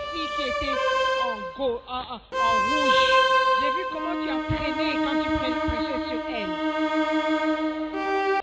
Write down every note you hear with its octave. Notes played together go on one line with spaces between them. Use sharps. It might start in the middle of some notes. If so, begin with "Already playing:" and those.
Already playing: D5
C5
C5
D#4
D#4
G4